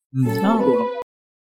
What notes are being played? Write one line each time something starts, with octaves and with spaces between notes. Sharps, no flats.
F#2 A4
C3
B2
C3 B4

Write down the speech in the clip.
Mm. Ja. Får de